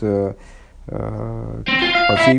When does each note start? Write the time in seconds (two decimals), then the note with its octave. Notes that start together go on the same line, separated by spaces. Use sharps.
1.68 C4
1.82 F4
1.95 F5
2.17 E4 E5